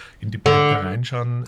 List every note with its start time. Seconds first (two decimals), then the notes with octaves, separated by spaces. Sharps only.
0.46 D3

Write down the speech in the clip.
in die Blätter reinschauen.